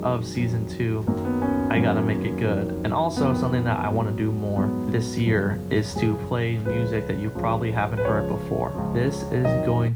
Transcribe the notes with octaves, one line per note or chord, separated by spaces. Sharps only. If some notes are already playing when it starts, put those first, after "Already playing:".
Already playing: F2 D#3 F#3 G#3
F2 D#3 F#3
F#2 D#3 F#3 A#3
B3
C#4
F#2 D#3 F#3 A#3
F2 D#3 F#3
F2 D#3 F#3 B3
G#2 F#3
G#2 F#3 B3
F#2 C#3 F3
F#2 C#3 F3 G#4
C#2 C#3 F3 B4
C#2 C#3 F3
B4
C#2 C#3 F3 C#5
C#2 C#3 F3
F2 D#3 F#3 D#5